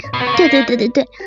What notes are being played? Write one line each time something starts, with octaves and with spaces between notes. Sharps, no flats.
B2
B3
C#3
A#3